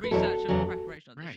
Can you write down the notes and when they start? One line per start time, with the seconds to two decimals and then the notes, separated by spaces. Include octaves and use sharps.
0.04 B4
0.11 E2 B2 F#3 C#4 E4 F#4 A4
0.48 E2 C#3 F#3